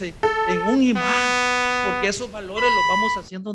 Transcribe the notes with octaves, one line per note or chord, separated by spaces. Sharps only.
A4
B3
B5